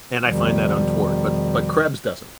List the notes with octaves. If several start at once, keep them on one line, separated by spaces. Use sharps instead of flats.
E2 B2 D#3 F3 G3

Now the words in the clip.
and I find that untoward. But but Krebs doesn't.